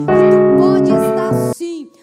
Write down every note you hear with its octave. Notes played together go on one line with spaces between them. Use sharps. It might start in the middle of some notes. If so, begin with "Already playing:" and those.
Already playing: D3
G#3 F#4
C#3
A3
B2